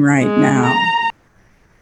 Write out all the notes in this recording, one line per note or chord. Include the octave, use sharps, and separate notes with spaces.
G#3
A#5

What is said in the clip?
right now